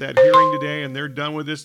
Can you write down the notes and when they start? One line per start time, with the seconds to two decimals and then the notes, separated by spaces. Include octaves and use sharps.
0.17 C5
0.34 C6